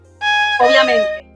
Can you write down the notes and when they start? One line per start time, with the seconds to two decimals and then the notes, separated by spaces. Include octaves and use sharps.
0.22 G#5
0.62 D#5